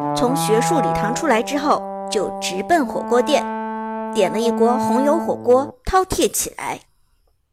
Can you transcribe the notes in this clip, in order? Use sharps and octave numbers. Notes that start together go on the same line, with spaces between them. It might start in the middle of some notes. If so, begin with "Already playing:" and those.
Already playing: D3
E3
G3
A3
A3
A2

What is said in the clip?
从学术礼堂出来之后，就直奔火锅店，点了一锅红油火锅，饕餮起来。